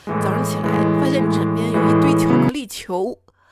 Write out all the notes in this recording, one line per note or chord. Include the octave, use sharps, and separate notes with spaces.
A2 E3 G#3
A2 E3 G#3
A2 E3 G#3
A2 E3 G#3
C#3 F#3 B3 E4